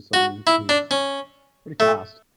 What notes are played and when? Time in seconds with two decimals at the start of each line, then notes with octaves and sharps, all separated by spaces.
0.13 F#4
0.47 E4
0.69 D4
0.91 C#4
1.80 A3